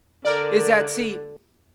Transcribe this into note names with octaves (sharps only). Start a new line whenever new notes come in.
D3 A#4 D5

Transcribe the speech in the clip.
is that, see,